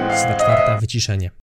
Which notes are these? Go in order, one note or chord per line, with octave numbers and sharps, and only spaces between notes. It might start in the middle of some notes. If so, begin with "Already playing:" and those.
Already playing: A2 E3 G#3 C4 F#5 G5
F5
D#5
E5
D#5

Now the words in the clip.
Zasada czwarta, wyciszenie.